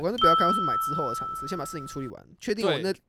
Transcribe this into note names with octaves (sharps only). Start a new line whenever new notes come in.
E6 G7